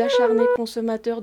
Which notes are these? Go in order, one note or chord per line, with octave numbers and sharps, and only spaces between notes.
C#5
B4
A4
B4